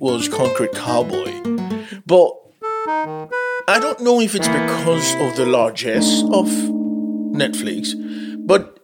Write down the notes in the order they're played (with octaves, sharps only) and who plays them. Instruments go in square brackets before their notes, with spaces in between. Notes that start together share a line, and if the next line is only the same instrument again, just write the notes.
[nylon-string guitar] C#4
D4
A4
C5
D4
D#4
E3
F#4
F4
A#3
F#3
A3
[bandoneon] A4
D#4
D#3
B4
A4
[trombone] E3 [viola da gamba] A#3 B3
[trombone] C3 [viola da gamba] E4
[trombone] A#4
[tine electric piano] A3 D4 D#4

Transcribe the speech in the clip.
was concrete cowboy. But I don't know if it's because of the largesse of Netflix, but